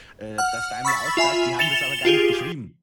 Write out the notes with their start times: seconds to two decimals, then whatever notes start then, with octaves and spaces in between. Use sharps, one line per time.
0.38 F#5 F6
0.85 B5 C#6 E6 A6 B6
1.17 F4 E5 G#5 B5
1.59 A6 C#7 E7 F7 G7
2.05 F4 G4 G#4